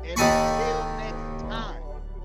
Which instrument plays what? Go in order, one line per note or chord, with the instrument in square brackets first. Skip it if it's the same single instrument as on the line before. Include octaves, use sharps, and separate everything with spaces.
[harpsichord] D#2 D#3 A4 G#5 B5 C#6